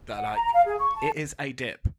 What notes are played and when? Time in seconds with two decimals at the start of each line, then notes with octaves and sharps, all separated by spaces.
0.14 F#5
0.34 A#5
0.53 F5
0.66 G#4
0.79 C#6
0.96 A5